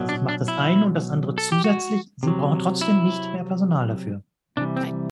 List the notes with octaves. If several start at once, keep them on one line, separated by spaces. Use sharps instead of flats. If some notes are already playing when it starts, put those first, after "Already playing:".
Already playing: B2 F#3
D4
D4
E4
A4
G4
F#4
C3 F#3
E4
C3 E3 G3 D4
C4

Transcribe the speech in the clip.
Also ich mache das eine und das andere zusätzlich. Sie brauchen trotzdem nicht mehr Personal dafür.